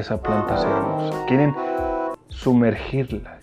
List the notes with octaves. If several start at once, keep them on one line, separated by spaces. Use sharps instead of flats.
F4 F#4 A4 D#5 F#5
E3 G3 B3 C4 D4
C#4 E4 G4 A4 A#4 C5
D#3 C4
F#4 A#5
C4 E4 F#4 B4